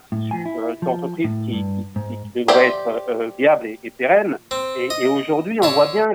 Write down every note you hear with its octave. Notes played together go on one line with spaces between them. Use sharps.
A2
G#5
E4
F3
A2
G2
G#2
G4 C5 D5 E5 G5
C4
D#5
D3 C#5 A5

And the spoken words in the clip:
tissu euh, d'entreprise qui, qui, devrait être euh, viable et, et, pérenne. Et, aujourd'hui, on voit bien